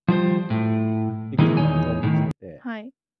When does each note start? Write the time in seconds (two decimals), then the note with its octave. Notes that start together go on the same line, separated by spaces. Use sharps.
0.08 F3 G3 C5
0.50 A2
1.39 D#3 E3 G#3 A#3
1.57 E2 D#3 D#4 C#5 G#5
2.03 A2 C3 D#3